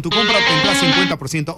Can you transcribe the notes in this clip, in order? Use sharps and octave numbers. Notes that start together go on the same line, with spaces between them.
G#3
A#3
C4
C#4
C4
C#4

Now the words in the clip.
tu compra obtendrás 50%